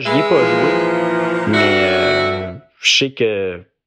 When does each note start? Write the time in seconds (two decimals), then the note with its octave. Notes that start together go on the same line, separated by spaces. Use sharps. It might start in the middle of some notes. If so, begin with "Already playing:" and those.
0.06 G#3 B4 E5
0.34 A#2 E3 F3
1.54 F2 D4 F#4 E5